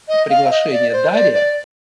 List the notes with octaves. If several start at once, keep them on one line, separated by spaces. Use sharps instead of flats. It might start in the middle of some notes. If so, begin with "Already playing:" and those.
D#5
F5
D#5
D5
C5
D5
D5